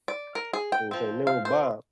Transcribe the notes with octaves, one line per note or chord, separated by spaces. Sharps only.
D5
A#4
G#4
G5
F3 C4
F5
C5